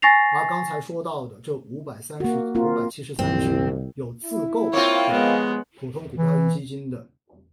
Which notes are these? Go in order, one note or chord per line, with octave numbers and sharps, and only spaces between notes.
G#5 C#6 A6 A#6 C7 F7
A#3 F#4
A#3 C4 F4 A#4
C2 F#2 A#2 D#3 C4
E4
A#3 C4 F4 C#5
D#2 F3 G#3 B3
E3